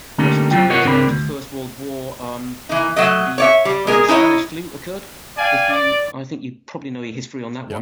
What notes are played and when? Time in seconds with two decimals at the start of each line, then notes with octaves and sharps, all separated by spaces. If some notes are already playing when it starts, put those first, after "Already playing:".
0.18 D3 G3 A3 A#3 C#4 D#4
0.51 F#3 F4 G5
0.70 F4 A#4 B4 C#5 D#5 F#5
0.84 C#2 G#2 C4 D4 A#4 B5
1.07 D2
2.69 E3 A#3 D#4
2.96 F#3 A3 D#5
3.38 C#5 D5 E5
3.65 G3
3.87 G#3 G#4 A#4
4.08 D#4 E4 C#5 D#5
5.37 D5 F5 G5 G#5
5.71 D5